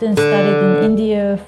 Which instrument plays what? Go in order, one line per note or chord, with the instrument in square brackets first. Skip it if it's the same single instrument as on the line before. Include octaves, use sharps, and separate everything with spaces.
[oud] D3